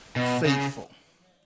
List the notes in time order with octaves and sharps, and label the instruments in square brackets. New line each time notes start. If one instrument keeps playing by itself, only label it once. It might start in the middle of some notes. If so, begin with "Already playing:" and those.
[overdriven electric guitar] B2
C#3